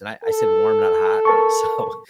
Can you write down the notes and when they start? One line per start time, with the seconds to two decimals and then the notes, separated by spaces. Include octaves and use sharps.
0.24 A4
1.25 A#4 A5 C#6